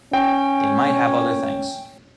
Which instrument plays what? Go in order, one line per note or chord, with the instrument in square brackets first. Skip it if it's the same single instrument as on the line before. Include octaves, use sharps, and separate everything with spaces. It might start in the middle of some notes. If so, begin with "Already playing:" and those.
[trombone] C#4 [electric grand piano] G5